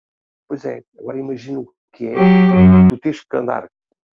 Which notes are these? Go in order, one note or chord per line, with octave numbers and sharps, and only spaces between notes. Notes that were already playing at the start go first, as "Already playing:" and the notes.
F#3 G4
F#2 F#3